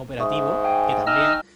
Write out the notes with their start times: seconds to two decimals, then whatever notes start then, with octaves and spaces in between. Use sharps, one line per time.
0.20 G#2 E5 C#6 D#6
0.64 F5 G5 G#5
1.07 D#4 D#5 E6 F6